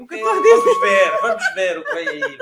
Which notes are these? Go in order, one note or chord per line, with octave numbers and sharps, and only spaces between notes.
C#6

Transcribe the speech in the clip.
O que eu estou a dizer. Vamos ver, vamos ver o que vem aí.